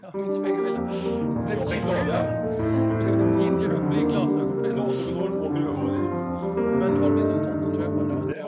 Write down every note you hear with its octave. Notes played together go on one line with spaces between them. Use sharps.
G3
D4
G4
A#3
F2
G3
A#3
D#3
A#2
A3
A#2
F3
A#2
D#4
A#2
A3
A2
C4
A2
G3
F2
G3
F2
D#3
D3
A#3
D3
G3
C3
A#3
C3
G3
F2
G3
D4
D3
G2
C4
F4
F3
F2
G3
A#3
C3
G2
A3
D#4
D#3
G2
A3
G2
D#3
C3